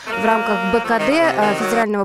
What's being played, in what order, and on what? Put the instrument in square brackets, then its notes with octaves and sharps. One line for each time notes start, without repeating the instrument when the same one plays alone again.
[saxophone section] A3
F#3 A#3
F3 A3
C3 D#3
C#3
C3
C3 D#3
D#3 F#3